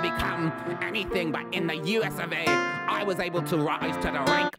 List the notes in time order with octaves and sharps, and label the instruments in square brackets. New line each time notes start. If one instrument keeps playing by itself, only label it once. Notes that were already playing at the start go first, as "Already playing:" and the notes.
Already playing: [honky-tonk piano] A#2 [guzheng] E4
[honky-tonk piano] C2
F3
A#3
G3
D3
[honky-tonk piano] C4 [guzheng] F4
[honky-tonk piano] D#4
D3
F2
[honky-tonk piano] F3 [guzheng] D4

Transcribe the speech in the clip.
become anything, but in the US of A, I was able to rise to the rank